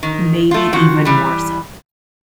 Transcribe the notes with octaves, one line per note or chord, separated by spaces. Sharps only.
D#3
A3 F4
D#3 F3 F#4
E3 G3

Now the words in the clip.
maybe even more so.